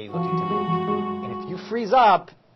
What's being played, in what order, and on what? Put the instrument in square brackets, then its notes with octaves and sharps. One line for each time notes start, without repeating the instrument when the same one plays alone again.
[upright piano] F3 [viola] F#4
[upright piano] F#3
G#3
F#3
G#3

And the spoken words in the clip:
are you looking to make? And if you freeze up